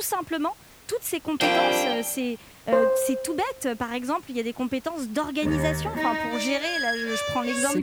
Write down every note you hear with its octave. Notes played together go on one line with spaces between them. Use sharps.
F3 G3 A#3 C4 D4 G4 G5
C5
D#2
D#4
D5
G#6
D5
C#5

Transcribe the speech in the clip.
simplement toutes ses compétences. C'est c'est tout bête. Par exemple, il y a des compétences d'organisation, enfin pour gérer. Là, je, prends l'exemple